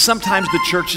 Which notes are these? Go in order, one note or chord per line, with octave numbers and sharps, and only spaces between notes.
A#5
A5
F6
C6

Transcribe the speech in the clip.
sometimes the church